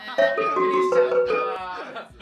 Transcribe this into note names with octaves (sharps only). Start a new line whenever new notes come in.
C#5 E5
A4
F#4
F#4
B4
B4
A4